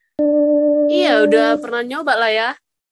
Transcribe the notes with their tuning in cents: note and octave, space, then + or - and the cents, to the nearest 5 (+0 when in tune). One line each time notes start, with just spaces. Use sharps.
D4 +10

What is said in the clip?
Iya, udah pernah nyoba lah ya.